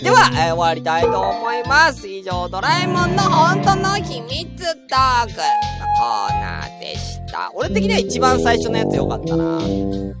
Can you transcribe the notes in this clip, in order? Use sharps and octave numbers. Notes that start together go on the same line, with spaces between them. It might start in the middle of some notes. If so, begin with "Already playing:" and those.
C3 B3
A#4 A5
F5
A5
B2 D3 F#3 G#3 E4 F4
G#5
G3
E2
G1
E3
G2